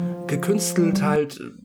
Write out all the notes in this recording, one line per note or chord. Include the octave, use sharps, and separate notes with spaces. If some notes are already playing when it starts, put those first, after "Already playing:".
Already playing: F3
G3
G3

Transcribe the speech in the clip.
gekünstelt halt